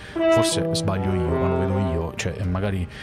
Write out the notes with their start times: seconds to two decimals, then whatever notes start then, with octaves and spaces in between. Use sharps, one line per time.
0.16 E4
0.52 E3
0.93 B2
1.28 C3
1.69 C3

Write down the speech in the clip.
forse sbaglio io, ma lo vedo io, cioè magari